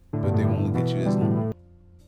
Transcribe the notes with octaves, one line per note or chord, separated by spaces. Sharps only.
A2 D3
G2 B2
A2
A2 D3
B2 E3
D3 G3
A2
A2